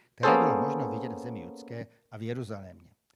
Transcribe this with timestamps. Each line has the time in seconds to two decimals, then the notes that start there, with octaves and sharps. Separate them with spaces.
0.23 A#3 B3 C#4 G#4 A4 C5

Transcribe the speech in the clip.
které bylo možno vidět v zemi judské a v Jeruzalémě.